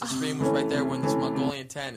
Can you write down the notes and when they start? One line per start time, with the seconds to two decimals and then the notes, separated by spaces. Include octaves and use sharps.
0.10 C3
0.41 E3 A3 C#4
0.72 C3
1.03 E3 A3 C#4
1.35 C3